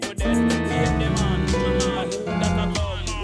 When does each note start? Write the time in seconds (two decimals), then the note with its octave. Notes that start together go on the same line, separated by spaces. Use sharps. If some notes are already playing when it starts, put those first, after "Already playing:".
0.25 E2 E3 A3 A#3 D#4
0.71 C3 D#3 F#5
1.07 F#3 G3 D4
1.53 F1 B4
2.27 G2 F3 G#3 F5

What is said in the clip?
to death. Wait the man, a who that a come?